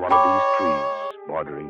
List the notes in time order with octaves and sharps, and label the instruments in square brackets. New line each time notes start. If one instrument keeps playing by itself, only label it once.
[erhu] C#5 [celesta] G5 B5 D6